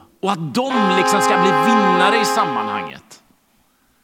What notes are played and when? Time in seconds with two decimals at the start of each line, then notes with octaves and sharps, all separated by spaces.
0.70 C4 G#4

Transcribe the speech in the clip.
och att de liksom ska bli vinnare i sammanhanget.